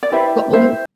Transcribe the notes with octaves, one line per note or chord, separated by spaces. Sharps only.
D5
E4 G4 B4 C5 E5
C5 E5